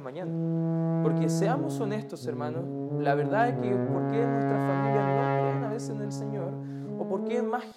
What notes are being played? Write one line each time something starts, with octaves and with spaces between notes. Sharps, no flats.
E3
C#3
B2
C#3
D3
C#3
B2
C#3
C#3
G#3
A3